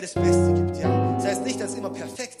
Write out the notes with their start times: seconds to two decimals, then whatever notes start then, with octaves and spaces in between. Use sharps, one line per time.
0.16 F#2 D#3 F4 C#5 F5
0.83 G#2 G3 B3 C4 F#4